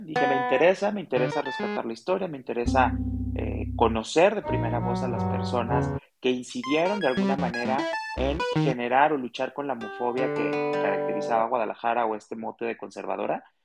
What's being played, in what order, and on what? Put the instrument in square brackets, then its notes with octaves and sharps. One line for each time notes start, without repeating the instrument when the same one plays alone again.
[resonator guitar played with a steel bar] B3
[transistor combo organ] D3
A#4
A5
G#3
[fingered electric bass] C2 G2 B3 C4
[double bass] A#1 D#4
F#3
G2 F#3
E2 C#3
[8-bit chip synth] C6
A#4
G#6
G3
F2
G#5
A2
E4
A5
C2
B4
D#3
[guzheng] G4
D3
D4
B3
G3